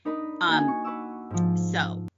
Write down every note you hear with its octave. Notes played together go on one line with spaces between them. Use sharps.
D4 D#4 A#4 B4 D#5 B5
A#3 F#4 G#5
C#6
B4 F#5 C#6 D6 E6
G#2 F3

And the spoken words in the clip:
Um, so